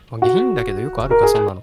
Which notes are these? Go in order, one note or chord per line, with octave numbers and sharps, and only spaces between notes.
F#4
A#4
G#4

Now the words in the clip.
まあ、下品だけどよくあるか、そんなの。